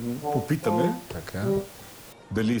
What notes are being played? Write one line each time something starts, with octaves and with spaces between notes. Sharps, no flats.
D3
F3
G3